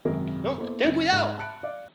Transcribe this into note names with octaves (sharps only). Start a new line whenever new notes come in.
G#1 F#2 C3 G#3 G#4 A#4
A#3 B3 E4 A4 C5
F#1 C#2 C#4 G#6
G#2
A5 B5 F#6 C#7 D7
D5 F5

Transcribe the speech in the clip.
¿No? ¡Ten cuidado!